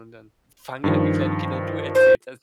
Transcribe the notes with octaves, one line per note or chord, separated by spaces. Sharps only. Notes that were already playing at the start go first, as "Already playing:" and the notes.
G2 D#3 F3
C5